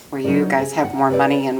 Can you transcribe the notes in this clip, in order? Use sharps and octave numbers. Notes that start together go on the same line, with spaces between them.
F#3 D#4 F#4 A#4 D5
G#4
F#5
C#3 B4 D5